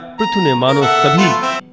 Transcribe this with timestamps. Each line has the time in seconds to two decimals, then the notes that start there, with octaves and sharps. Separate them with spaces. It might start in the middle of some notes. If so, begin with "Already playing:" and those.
0.19 A#5
0.68 A#4
0.82 A4 E5 F#5
1.18 A3 B3 F4
1.42 C4 E5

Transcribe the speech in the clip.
पृथु ने मानो सभी